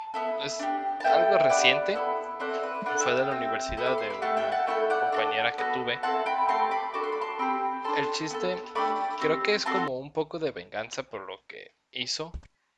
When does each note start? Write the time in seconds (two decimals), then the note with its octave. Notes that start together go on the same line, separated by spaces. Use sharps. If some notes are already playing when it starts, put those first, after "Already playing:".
Already playing: A5
0.14 B3 E4 A4
0.59 D4 G4
1.00 A5
1.04 B3 D4 E5 G5
1.09 A4
1.49 B3 D4 G4 D5 F#5
1.95 B3 E4 A4
2.40 C4 E4 A4 D5 F#5
2.63 B4
2.86 D4 A4 D5 F#5
3.00 E5 G5
3.16 E5 G5
3.31 C4 G4
3.77 B3 E4 A4
3.86 D6
3.98 C6
4.10 B5
4.22 A3 E4 G4 F#5 A5
4.37 E5 G5
4.52 F#5 A5
4.67 A3 E4 A4 E5 G5
4.90 D5 F#5
5.12 D4 F#4 A4
5.58 B3 F#4 A4
6.03 C4 E4 A4 F#5 A5
6.26 G5 B5
6.48 A3 C4 G4 A5 C6
6.71 B5 D6
6.94 D4 F#4 A4 D6
7.04 C6
7.12 B5
7.21 A5 C6
7.39 C4 G4 G5 B5
7.84 D4 A4 A5 C6
8.30 B3 F#4 A4
8.75 A3 D4 G4 B5 D6
9.21 C4 G4
9.66 C4 F#4 A4 A5 C6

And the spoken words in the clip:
es algo reciente. Fue de la universidad de una compañera que tuve. El chiste, creo que es como un poco de venganza por lo que hizo.